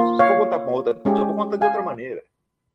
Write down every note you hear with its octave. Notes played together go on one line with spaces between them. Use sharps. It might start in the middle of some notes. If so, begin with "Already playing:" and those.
Already playing: A#3 F4
C#5 F5
G#3 C#4 G4
F5 G#5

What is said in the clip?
Se eu vou contar para outra pessoa, eu vou contar de outra maneira.